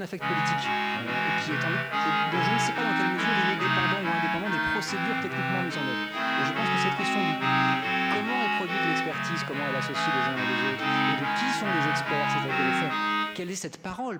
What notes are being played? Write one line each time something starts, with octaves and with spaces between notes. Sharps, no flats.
C#3 E3 G#3 C#4
A2 G#3 C#4 F#4
A2 E3 G#3 C#4 F#4
C3 E3 A3
D#3 G#3 C#4 G#4
C3 F#3 C#4 E4 A4
E3 C4 D#4
E3 G#3 C#4 E4 A4
C3 F#3 A3 D#4 G#4
F#3 A3 C#4 E4
D#3 A3 D#4
A2 E3 C4
C3 E3 C4
G#3 D#4 A4
D#3 A3 C4 E4 G#4
C#3 F#3 C#4 F#4 A4
G#3 C4 F#4
C3 F#3 C4 D#4 G#4
A2 F#3 C4 F#4 A4
G#3 C#4 F#4
E3 C4 F#4 A4
C#3 F#3 A3
C#3 E3 G#3
E3 A3 C#4 G#4
A2 G#3 D#4 F#4
C#3 G#3 C4 D#4 A4
D#3 G#3 C#4 E4
C#3 E3 A3 C#4
C#3 G#3 C#4 E4
D#3 F#3 C4 F#4
G#3 D#4 G#4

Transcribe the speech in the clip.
affect politique, euh, et, qui est en, et dont je ne sais pas dans quelle mesure il est dépendant ou indépendant des procédures techniquement mises en œuvre. Et je pense que cette question du comment est produite l'expertise, comment elle associe les uns et les autres, et de qui sont les experts, c'est-à-dire au fond, quelle est cette parole?